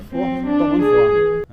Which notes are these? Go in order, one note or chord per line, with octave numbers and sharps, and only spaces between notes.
C4
D4
G#4